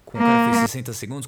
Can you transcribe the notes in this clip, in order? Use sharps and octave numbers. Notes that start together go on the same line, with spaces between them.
A#3